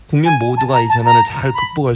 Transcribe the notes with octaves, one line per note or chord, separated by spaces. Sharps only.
G#5
A5
A#5
A5
A#5
B5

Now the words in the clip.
국민 모두가 이 재난을 잘 극복할